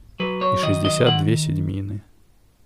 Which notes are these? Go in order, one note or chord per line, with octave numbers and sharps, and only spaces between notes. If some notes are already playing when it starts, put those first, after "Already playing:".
F#3 B4
C#5
D#3 D#5
D#5
D#3 F#5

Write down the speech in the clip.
и шестьдесят две седьмины.